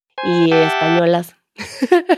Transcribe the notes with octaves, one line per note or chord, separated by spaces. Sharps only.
C5 G#5
G4 E5 F#5 G5 A5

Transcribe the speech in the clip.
y españolas.